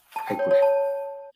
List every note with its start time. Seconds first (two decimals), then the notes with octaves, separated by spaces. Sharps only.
0.16 A5
0.28 G5
0.39 C#5
0.51 C#5
0.62 A5